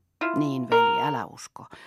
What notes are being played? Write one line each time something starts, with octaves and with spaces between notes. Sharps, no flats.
E4 F4
A#4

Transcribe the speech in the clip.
Niin veli, älä usko,